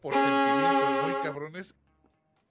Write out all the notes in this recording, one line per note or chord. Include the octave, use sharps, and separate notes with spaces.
C#4 G#4